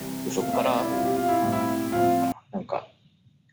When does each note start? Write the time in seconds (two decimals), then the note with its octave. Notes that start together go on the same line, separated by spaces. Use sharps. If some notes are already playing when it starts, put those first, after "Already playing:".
Already playing: C3 E3 G3
0.41 B2 A3 C4 F5
0.53 E5
0.65 D5
0.79 E4
0.91 B2 G3 C4 F4
1.04 G4
1.16 F4
1.28 E4
1.42 A2 G3 C4
1.52 E4
1.92 A2 F3 C4 F4